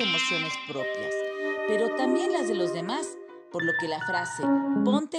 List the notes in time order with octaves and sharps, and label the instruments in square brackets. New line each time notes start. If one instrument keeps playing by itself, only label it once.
[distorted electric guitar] C4
[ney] G4 [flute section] D#5
[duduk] D4
F4
[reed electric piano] A6
A#5
F#6
A#5
C#4
G#3